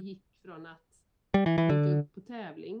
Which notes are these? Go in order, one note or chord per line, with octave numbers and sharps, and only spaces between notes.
G3
E3
E3
D3